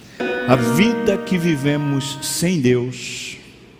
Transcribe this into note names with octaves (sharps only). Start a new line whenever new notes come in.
B3 F#4
A#3 D#4